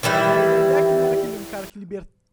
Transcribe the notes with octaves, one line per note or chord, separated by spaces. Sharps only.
D#3 E3 G3 E4